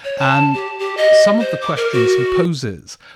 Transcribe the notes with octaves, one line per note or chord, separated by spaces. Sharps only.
C#5
A5
G4
G4
D#5
C5
D6
A#4
F#4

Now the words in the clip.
And some of the questions he poses